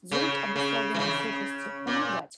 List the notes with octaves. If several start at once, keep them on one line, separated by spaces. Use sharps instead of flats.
C#3
C#3
E3
C#3
A#2